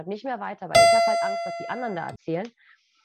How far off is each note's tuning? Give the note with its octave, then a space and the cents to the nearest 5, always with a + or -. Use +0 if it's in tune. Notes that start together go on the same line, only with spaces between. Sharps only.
F5 -45